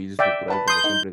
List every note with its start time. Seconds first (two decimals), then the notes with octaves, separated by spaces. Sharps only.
0.19 D5 E5 G5
0.48 B4 A5 B5
0.68 C6 D#6 G6
0.84 D#4